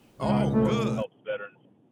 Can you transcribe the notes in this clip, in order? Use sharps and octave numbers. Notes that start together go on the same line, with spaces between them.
C#2 B2 G#3
A3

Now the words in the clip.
Oh, good. Helps veterans.